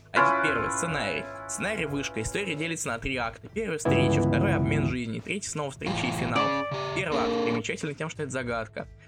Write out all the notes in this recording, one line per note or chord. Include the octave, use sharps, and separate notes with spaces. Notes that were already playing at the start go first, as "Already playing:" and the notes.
C#4 E4 F4 B4
G1 C#2 E3 B3 E4
A2 E3 F4
C#4 G#4 D5
C#3 G4
A#3 D4 G#4 A4